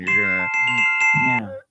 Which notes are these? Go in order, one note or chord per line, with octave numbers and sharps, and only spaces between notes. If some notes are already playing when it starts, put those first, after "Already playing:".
C6 C7 E7
F6
A5
A5 C7 E7
C6 F7
C7 E7
F6
A5 C7 E7
A5